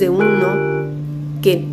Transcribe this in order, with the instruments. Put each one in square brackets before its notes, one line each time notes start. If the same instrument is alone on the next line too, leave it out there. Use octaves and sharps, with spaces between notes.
[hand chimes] F4 G4 A#4 G#5 F#6 D7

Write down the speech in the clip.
de uno que